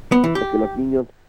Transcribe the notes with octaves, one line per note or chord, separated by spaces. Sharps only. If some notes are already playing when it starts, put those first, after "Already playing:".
B3
E3
G4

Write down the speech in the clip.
o que los niños